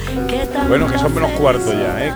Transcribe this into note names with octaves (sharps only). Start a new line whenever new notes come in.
C4
B2 G3 B3
C4
B2 G3 C#4
C4
C#4
C#3 F#3
C#3 F#3
F#4
F4
E4
D#4
C3 F3 D4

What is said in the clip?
bueno, que son menos cuartos ya, ¿eh?